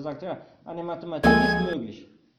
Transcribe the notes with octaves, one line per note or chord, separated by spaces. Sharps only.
D2 F3 G#3 A#3 A4 G#5 G#6